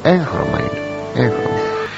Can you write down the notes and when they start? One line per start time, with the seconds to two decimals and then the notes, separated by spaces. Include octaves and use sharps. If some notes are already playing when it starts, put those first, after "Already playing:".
Already playing: D2 D3
0.25 A1 A2 A3 D4 D5
0.70 A2 A3 D4
1.15 G2 D3 B3 E4 A4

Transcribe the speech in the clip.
Έγχρωμα είναι έγχρωμα.